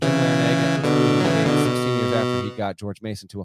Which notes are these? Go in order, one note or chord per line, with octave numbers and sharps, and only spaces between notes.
C#3 E3
B2 D3
F#3
C#3 E3
B2 D3
B2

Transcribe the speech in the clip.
Jim Larrañaga into the Elite Eight 16 years after he got George Mason to a